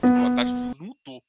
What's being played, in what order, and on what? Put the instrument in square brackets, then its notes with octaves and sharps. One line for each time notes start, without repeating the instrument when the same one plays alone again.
[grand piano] B3